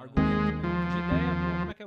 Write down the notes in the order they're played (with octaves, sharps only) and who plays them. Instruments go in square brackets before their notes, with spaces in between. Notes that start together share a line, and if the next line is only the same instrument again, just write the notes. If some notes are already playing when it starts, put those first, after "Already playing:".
[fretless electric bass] D#2 D#3 C4 [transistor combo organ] G#3
[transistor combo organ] F3
[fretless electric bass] D#2 D#3 C4